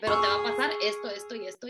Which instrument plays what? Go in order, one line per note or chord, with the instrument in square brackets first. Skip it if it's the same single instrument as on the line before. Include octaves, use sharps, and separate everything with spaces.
[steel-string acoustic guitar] G#4 [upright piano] C#6 E6 F6